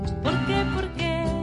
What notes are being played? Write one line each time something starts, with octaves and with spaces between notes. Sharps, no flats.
C3 D4 F6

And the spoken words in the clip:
Porque, porque